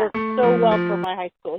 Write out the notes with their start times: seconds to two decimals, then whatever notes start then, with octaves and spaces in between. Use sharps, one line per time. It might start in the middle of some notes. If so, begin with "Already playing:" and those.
0.14 A3
0.43 F3
0.71 F3